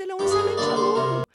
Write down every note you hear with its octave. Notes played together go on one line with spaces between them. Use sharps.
G2 G4
G#4
A#4
D3 G3 A#3 D5
C5
C3 A#4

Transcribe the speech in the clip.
ele é um excelente aluno.